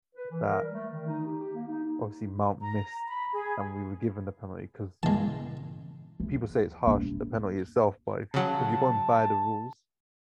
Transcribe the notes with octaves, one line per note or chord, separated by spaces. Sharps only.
B4
E3
A#4
G3
A3
D#3
D#4
G4
G4
A#3
D#4
A#5
B5
G#4
A#2 C#3 E3 G#3 A5
E2
E1
C#3 F#3 A5